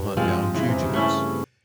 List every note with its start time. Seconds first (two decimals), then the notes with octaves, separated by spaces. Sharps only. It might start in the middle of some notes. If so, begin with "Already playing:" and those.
Already playing: G2
0.17 F3 G#3 C4
0.54 C#3 E3
0.69 C3
0.82 C#3
0.93 A3 C#4 E4